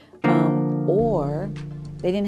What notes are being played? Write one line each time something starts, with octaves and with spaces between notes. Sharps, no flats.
D3 F3 A#3